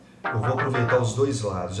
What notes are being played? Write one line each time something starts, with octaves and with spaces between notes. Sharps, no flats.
C3 D#3 A#3 D#4 G4
D3 F3 B3
F#3 G#3 A4 D5
A#2 F3 A#3 D4 F4 A#4
A#3 D#4 F#4 G#4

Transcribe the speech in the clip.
eu vou aproveitar os dois lados.